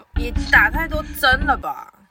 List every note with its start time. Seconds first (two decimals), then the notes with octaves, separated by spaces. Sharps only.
0.16 D4
0.36 C#4
0.55 D#4
0.74 D#4
0.93 D4
1.32 C4
1.41 C#4